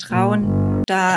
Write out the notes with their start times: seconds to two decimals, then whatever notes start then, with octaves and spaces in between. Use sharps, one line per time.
0.11 A#2
0.45 G1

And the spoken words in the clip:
trauen, da